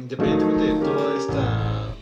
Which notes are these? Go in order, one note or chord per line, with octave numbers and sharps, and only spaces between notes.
D#3 F3 F#3 A3 D#4
C#4 G4 A#4
A1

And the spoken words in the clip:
independientemente de toda esta